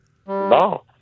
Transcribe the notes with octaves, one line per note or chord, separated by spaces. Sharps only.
G3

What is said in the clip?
Bon.